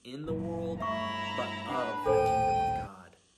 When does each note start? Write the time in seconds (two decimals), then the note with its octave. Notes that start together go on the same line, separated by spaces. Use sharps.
0.26 F#1 A#2 F#3
0.80 G2 A3 E4 E5 A#5 C#6
1.70 D4 B4 F#5
2.06 A#1 D#2 A2 A4 C5 G5 G#5 D#7